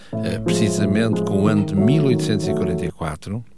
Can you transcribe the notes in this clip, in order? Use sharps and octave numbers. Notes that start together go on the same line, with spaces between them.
A2
F3 G#3
A2
F3 G#3
D#3
F#3 A3
D#3
F#3 A3